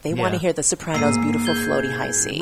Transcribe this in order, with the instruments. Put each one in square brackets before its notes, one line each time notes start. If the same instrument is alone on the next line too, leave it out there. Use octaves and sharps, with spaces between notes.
[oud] G#2 A#3 [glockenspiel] E6 C7 D#7
[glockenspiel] G6 G#6 G7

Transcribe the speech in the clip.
They want to hear the soprano's beautiful floaty high C.